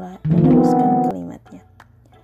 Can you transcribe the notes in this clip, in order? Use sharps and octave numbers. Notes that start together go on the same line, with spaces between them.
D#3
F3
D#3
C4
B3